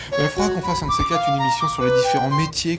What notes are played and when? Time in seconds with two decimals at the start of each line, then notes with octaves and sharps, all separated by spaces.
0.12 C#5
0.37 F#4
0.63 B5
0.89 D6
1.14 F5
1.39 A#5
1.60 D6
1.80 B4
2.04 G5
2.31 C6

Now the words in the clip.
Bah, Il faudra qu'on fasse un de ces quatre une émission sur les différents métiers